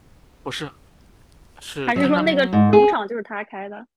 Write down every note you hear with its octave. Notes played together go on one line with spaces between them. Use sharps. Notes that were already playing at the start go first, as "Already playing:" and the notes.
F#3
G#2
G#4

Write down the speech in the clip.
不是，是还是说那个农场就是他开的？